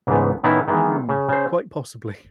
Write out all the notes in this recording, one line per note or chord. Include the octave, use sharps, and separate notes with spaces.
C#2 G#2 E3 G#3 A3 B3
A2 D#3 B3 C#4 D#4 E4
D#3 E3 G#3 B3
C#3
C#3 C5